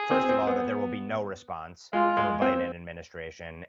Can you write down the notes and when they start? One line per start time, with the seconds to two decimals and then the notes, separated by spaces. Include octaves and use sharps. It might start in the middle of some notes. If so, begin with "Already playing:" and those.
Already playing: G#4
0.11 C4
0.29 C4
0.47 B3
1.93 G#3 F4
2.17 G#3
2.42 C4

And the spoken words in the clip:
First of all, that there will be no response from a Biden administration.